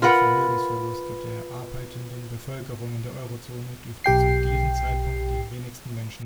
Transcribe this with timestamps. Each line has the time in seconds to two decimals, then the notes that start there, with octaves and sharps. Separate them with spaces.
0.02 F4 A#4 B4 F#5
4.04 B1 G4 G5 C7